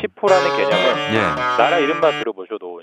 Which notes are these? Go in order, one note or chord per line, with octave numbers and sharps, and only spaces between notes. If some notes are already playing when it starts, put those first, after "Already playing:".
C#3 C#4
F2 F3
D3
B2
B2
D3
D3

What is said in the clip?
치포라는 개념은 예. 나라 이름만 들어보셔도